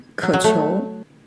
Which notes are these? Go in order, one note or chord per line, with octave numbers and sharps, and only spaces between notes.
F#3
F#3
A3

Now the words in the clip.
渴求，